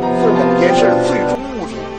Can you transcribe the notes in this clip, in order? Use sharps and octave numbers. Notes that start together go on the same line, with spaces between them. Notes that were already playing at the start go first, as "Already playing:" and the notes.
Already playing: C3 F3 B3
F4
B2 G3 B3 D4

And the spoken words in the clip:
做某件事的最终目的